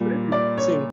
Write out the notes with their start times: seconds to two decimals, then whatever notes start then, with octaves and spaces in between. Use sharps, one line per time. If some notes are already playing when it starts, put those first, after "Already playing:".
Already playing: A#2 G3
0.32 D5
0.58 C#5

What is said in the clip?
previu. Sim.